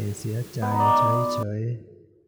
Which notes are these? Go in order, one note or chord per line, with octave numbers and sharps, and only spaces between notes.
B3
D#4
D5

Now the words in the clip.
เสียใจเฉยเฉย